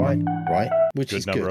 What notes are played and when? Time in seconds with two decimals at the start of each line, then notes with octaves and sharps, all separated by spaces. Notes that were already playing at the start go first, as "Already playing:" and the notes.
Already playing: G#2 E3 A3 D4
0.27 F#5
0.47 F#5
0.71 E5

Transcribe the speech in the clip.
right, right, which Good is number good.